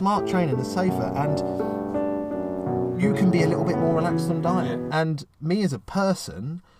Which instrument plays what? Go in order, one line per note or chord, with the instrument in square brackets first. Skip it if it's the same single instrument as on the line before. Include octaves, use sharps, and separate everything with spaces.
[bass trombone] A2 [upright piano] G4
[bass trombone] G2 [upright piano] A3
[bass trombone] F#2 [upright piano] B2
[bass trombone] F#2 [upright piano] D4
[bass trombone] G2 [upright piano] A3
[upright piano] D4
[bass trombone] F#2 [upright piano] D4
[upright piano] B2
[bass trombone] A2 [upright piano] C#3
[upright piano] C#3
B3
E3
[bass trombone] B2 [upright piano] B3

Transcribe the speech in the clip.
smart training and safer, and you can be a little bit more relaxed on diet. And me as a person,